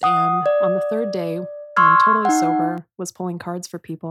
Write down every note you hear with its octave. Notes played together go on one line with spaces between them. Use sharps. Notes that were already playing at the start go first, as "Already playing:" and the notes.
F#5 D#6
D5
C6 C#6 E6 F6 G#6
D#4 F#5